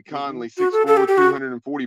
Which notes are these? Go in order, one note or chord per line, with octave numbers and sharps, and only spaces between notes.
F#4
A4
A4
G4
G4
F#4